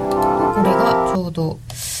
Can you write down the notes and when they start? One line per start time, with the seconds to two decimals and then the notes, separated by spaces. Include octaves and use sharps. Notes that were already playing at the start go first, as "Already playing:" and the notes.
Already playing: C3 E3 G3 D4
0.09 G4
0.16 F4 A4
0.39 F4 A4
0.55 A4
0.62 F3 C4 E4 G4 A#4